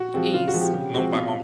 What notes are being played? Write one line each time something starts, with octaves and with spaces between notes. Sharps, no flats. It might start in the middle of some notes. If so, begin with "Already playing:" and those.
Already playing: F#4
F3 G#3 C4
C#3 F4
F#4
F3 G#3 C4
G4
C#3 G4
F3 G#3 C4 F#4
B2 F4